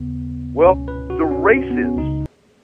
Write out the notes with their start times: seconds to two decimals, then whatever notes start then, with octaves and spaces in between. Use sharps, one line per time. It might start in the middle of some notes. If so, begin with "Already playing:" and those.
Already playing: D#2 C#3 B3
0.66 C#2 B2 C#4
0.88 B4
1.10 F#4
1.31 C#4
1.71 B3
1.84 C#4
1.97 C#2 C#3 D#4